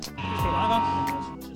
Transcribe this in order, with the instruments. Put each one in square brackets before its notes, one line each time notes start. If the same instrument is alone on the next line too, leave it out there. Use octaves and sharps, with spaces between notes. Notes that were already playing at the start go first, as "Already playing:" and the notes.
[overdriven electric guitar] F#2 C#3 [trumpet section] A3 A#3 A#5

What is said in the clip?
Det er sgu da meget godt.